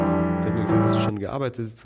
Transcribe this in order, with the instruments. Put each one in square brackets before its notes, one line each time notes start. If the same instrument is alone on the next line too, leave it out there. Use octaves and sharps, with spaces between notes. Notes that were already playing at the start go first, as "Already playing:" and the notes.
Already playing: [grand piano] F2 E3 G3 D4
A2 E3 G3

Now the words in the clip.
Der hat nur gefragt, hast du schon gearbeitet?